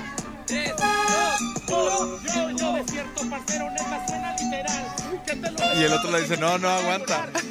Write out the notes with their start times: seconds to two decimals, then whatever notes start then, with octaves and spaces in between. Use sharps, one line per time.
0.81 G#4 G#5
1.70 F#4 C#5 C6
2.36 B3
3.56 F#5
5.60 C5 F5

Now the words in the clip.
Tres, dos, uno. Yo, yo despierto, parcero, neta, suena literal. Que te lo Y el otro le dice, no, no, aguanta.